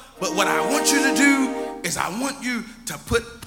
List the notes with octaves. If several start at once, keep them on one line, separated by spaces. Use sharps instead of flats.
A#3 D#4 G4